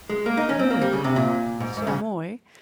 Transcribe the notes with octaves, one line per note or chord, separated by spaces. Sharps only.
G#3
A#3
D#4
C#4
C4
A#3
G3
C#3
C3
A#2
G#2
G#2
C#3